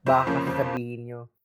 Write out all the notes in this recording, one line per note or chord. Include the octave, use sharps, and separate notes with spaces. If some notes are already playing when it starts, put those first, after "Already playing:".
F2 C5
C#3 F3 A#3 C#4
F2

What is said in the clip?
Baka kasi sabihin nyo,